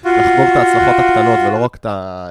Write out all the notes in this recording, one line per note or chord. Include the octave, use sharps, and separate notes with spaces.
F4 F#4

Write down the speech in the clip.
לחגוג את ההצלחות הקטנות, ולא רק את ה...